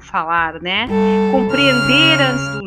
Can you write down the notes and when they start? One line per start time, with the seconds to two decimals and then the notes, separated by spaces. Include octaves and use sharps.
0.89 G3 A4
1.51 C#3 F6